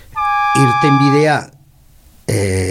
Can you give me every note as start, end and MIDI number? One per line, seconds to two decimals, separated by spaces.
0.17 1.25 80
0.17 1.25 86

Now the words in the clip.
irten bidea e,